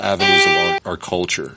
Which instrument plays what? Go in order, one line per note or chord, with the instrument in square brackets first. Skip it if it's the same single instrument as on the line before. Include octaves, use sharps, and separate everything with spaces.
[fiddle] G4